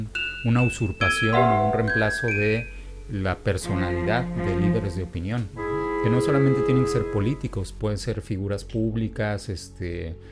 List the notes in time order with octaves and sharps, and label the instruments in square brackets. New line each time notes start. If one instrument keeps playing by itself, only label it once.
[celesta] F#6 E7 F7
E7
E6 G#6 D7 D#7 G7
G4 B4 E5 F#5 C6
G6 G#6
D7 D#7
[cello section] F3
F3
[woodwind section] G#2 E4 G#4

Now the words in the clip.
una usurpación o un reemplazo de la personalidad de líderes de opinión? Que no solamente tienen que ser políticos, pueden ser figuras públicas, este,